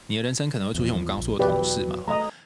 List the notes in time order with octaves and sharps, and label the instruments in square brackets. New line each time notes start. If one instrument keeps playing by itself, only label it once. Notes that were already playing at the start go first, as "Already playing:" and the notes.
[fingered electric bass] E2 F3
A#1
[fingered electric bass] E2 B2 F#3 [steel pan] G4 B4 D5
[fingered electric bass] A3 [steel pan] D#5 A#5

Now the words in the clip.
你的人生可能会出现我们刚刚说的同事嘛？哈，